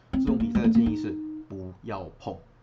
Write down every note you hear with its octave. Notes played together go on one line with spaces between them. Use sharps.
C4
A#3
A#3
G3
A#3
A#3
D#4